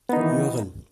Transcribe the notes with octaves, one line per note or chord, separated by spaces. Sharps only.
D#3 E3 B3 D#4